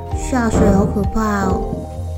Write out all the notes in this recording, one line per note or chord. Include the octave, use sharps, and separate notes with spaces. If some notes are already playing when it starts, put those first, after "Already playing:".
G1 F2 E3 G3
A#2 A3 C4 G4